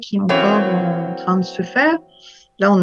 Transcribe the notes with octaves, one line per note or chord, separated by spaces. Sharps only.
E3 F#3 A#3 C4 C#4 C#5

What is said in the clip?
qui est encore en train de se faire. Là, on